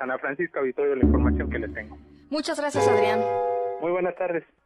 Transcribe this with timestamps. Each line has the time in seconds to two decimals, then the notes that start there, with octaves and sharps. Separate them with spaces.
1.03 D2
2.74 G4 G#4 B4 C5 F5 G#5